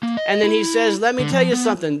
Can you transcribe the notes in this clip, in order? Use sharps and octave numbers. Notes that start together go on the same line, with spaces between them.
A#3
D#5
E4
D3
F3
B3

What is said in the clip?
And then he says, Let me tell you something.